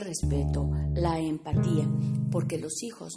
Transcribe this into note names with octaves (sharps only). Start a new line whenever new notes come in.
D2
A2 C3 D#3 G#3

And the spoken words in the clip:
respeto, la empatía, porque los hijos